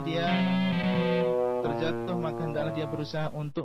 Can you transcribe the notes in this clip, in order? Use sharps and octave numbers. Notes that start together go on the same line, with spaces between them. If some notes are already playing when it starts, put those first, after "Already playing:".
Already playing: C#3
C3 F#3
B2 F3
F#3
F3
A#2
A#2
A2